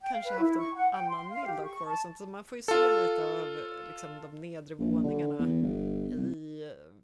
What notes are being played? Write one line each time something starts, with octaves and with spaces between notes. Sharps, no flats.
G5
F5
B4
E4
C#6
F#5
G5
C6
F5
G4
C#6
A5
F4 A4
A#1
D3
E2
G1
C2